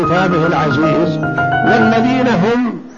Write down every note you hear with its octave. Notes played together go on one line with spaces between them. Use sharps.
D#3 D#6
F6
C#4
D#6
D#3 F6
D#6
A3
F6
C#4 D#5 D#6
D#3
C3 F5 F6
F5 F6
C3
F#5 F#6
A3
F#5 F#6
C3 F5 F6
A3
A3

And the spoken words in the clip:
كتابه العزيز والذين هم